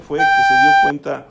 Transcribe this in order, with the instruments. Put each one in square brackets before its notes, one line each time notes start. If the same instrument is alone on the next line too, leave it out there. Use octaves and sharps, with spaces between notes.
[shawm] G5